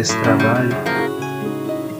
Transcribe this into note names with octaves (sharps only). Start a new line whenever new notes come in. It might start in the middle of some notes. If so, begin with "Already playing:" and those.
A2
F#2
G3
G3
F#2
F3 A#3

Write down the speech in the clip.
esse trabalho.